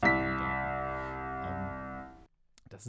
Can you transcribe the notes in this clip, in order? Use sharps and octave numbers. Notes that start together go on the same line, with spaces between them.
C2 B6